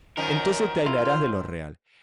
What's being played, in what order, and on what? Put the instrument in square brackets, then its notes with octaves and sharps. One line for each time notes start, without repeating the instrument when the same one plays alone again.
[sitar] F#2 D#3 F3 [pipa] B3 [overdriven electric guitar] A#4
[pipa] E4 [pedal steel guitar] F4
[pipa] C4 C5